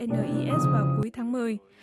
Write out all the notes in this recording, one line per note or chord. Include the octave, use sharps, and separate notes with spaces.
C3 E3 G3 B3 D4
F2 C#3 E3 D#6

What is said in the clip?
NIS vào cuối tháng 10,